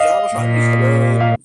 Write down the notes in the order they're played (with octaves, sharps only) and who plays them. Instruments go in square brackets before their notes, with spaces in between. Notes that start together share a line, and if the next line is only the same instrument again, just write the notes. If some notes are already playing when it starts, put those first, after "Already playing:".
Already playing: [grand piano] D#5 F5
[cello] A#2
[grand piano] F5